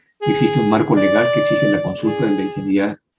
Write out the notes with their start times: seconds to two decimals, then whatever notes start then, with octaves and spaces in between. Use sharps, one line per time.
0.22 G#4
0.97 D5
2.00 G#4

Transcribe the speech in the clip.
Existe un marco legal que exige la consulta de la ingeniería